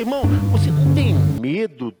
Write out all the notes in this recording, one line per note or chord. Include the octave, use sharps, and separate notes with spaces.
G2 D4
G2
D3
D3
G2 C#4
G2
D3